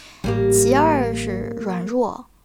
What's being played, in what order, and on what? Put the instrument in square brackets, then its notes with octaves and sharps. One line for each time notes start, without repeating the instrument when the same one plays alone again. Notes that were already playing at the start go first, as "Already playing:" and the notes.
[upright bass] A1 [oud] G3 A#3 G4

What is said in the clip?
其二是软弱